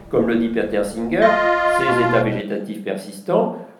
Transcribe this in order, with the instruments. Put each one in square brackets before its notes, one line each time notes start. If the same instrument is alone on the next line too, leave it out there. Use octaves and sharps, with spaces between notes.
[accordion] F4 [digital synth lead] D#5
[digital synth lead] B2